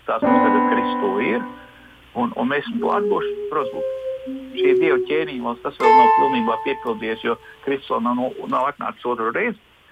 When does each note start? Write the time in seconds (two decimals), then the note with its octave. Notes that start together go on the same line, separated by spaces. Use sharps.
0.22 B3 C4 D4
2.66 A#3
2.80 G#4
3.59 C5
4.26 C4
4.56 F#4
5.80 A4 C6